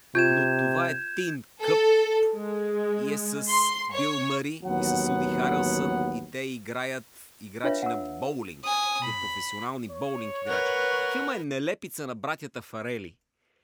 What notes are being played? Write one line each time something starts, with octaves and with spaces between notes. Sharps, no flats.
C3 F4 G6 G#6 E7
A4
G#3
C6
C#5
A1 D#2 F#3 B3 F#5
D4 F4 B4 C#5 E5 F5
F#5 E6
G#5 D#6
B5
C#5
A#4 B4 F#5